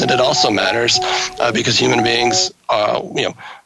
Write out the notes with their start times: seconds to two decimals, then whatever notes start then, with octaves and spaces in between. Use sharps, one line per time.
0.06 F#4 F#5
0.36 F#5 A5
0.50 A4 C#5
0.65 G#5
0.94 F#4 F#5
1.38 A4 C#5
1.82 D#4 G#5
1.95 F#5
2.20 F#5
2.26 F#4 C#5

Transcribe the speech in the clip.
And it also matters uh, because human beings, uh, you know,